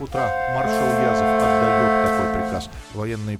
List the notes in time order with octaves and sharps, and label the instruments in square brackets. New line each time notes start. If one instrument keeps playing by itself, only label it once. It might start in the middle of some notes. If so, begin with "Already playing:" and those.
[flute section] C5 F5 F#5
[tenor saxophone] A3